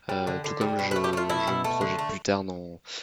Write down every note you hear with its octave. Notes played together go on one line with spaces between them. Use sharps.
G3
D3
D3
G3
B2
B4
A3
G4
A3 F4
B2 E4
B2
A3
D3
A3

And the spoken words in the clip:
tout comme je, je, me projette plus tard dans,